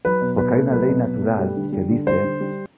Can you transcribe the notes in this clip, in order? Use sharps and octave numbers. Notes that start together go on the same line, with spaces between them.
F#3 B4
B2
B2 B4
A3
F#3 B4
B2
B2
A3
G3
D3
G3
D3
G3 C5
D3
G3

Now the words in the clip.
Porque hay una ley natural que dice